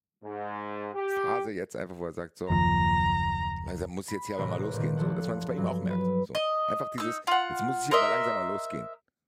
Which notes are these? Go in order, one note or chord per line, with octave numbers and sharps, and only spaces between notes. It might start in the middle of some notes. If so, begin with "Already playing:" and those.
G#2
G4
F#1 D#2 F3 A#5
B5
E1 A1 C3 A#4 F#6
A#2 D#3
F1 F3 A4 F#5
G2 F#3
B4
D#5
D#4 E6
F4 F#5
A#4 C5 D#5 E5